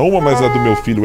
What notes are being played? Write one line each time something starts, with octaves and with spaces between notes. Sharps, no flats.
A4
B3
G#4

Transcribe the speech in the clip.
uma, mas a do meu filho